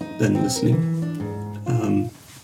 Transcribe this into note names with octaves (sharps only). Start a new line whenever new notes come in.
D#4
C4
A#4
E3
D4
G#2
F4